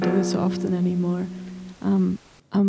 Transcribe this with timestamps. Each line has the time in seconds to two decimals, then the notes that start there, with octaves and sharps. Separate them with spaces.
0.02 F#3 B3 F4 G#4 D5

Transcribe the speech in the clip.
do it so often anymore. Um, I'm